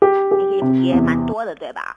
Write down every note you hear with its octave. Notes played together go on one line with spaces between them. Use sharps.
G4
G4
C3
E2